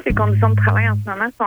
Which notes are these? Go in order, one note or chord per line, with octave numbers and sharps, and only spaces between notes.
G#2